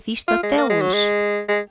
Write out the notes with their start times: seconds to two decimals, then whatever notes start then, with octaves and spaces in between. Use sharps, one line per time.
0.28 F4
0.43 G#3
0.58 A#3
0.69 G#3
0.81 F#3
0.94 G#3
1.48 G#3